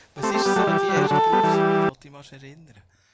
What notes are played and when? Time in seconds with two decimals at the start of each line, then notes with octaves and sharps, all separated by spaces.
0.23 A3 C4 G4
0.34 A3 C4
0.45 G3 B3
0.56 F#3 A3
0.67 E3 G3
0.89 G3
0.96 D3 F#3
1.11 D3 F#3 A4
1.32 G3 B3
1.43 E3 G3
1.54 G4